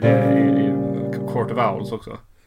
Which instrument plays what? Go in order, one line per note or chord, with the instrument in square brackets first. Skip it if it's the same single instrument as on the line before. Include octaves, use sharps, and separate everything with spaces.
[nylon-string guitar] A#2 C#3 G3 C4 C#4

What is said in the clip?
det, i, Court of Owls också.